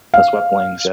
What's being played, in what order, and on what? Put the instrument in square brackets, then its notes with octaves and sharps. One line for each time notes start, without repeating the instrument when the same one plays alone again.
[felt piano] F5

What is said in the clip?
a swept wing jet.